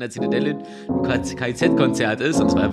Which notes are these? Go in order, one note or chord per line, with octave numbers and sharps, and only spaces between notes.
E3 G#3 C#4 F4 G#4
F2 C#3 F#3 B3
C3 E3 A3 C#4 E4
E2 C#3 F3 A3 C#4